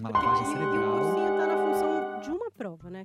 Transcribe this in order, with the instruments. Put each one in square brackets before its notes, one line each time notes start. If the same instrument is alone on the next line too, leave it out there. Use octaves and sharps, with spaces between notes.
[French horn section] G#2 D4 G4 [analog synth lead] F#5 [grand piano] C6
[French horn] G#3